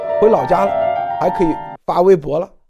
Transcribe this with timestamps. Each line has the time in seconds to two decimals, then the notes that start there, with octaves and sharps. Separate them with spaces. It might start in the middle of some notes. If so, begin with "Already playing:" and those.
Already playing: A#4 D5 E5
0.09 A#5
0.23 A5
0.38 G5
0.52 F5
0.67 E5
0.81 F5
0.96 G5
1.10 A#5
1.25 A5